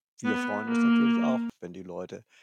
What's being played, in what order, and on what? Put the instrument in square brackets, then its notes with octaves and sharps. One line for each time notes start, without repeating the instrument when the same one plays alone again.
[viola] B3
A#3